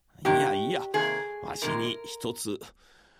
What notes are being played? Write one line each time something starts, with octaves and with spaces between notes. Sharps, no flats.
C3 D#3 A#3 D4 G4
C3 D#3 A#3 G#4
C3 D#3 G#3 A#4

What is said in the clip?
いやいや、わしに一つ、